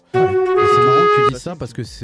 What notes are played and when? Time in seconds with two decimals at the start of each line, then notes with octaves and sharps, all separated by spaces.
0.14 F#4
0.45 F#4
0.56 G#4